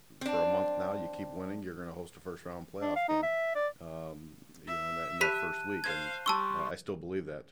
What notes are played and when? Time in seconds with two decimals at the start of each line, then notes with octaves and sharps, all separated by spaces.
0.21 C4 D4
2.81 D4
2.96 F5
3.09 D#4
3.23 E5
3.55 D5
4.67 E5
5.21 G4 A5 B5 F#6 B6 D#7
5.84 C5 F5 G#6
6.26 G3 A5 C6 C#6 E6 G7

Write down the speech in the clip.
for a month now. You keep winning, you're going to host a first round playoff game. Um, you know, and, that in that first week, and uh, I still believe that.